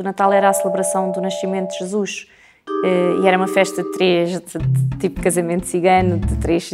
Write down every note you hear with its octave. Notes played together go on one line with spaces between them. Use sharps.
D5 E5 G#5
D#4 G4 G#4 D6 D#6
C3 E3
C#4
F3 A#3
C4
G#2 G3
C#2 A2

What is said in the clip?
o Natal era a celebração do nascimento de Jesus. Uh, e era uma festa de três, de, de tipo casamento cigano, de três